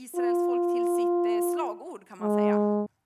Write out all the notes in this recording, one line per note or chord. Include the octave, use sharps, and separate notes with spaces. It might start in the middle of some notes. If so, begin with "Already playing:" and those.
F4
G#3